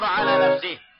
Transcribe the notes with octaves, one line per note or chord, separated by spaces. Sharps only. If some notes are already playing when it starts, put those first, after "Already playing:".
C3 D#3 A#4 C#5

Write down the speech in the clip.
ala nafsihi